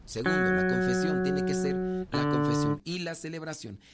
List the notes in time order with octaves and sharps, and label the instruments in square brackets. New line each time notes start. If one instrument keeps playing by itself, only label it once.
[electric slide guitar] F#3
D3